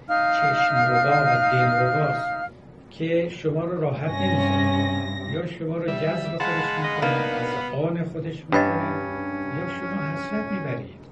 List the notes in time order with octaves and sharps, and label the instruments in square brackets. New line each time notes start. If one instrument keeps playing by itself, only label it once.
[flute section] D#4 F5 F6
[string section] G2 C3 A#6 [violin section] C#4
[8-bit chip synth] G3 [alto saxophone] E5
[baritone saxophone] G#3 [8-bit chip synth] F5 F#5 B5 [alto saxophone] A5
[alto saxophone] D#5
[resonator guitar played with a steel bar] A#3 D#4 [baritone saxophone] B3 [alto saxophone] D4
[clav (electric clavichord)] G2 [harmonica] C#4 [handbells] D4 B5 A6 [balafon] B4 C#5 D#5